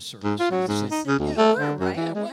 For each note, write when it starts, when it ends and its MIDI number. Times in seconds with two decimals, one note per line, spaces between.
0.23 0.34 44
0.39 0.47 65
0.51 0.66 54
0.68 0.85 44
0.91 1.01 63
1.07 1.17 49
1.19 1.31 38
1.37 1.52 57
1.59 1.74 50
1.80 1.91 42
1.96 2.10 52
2.15 2.24 56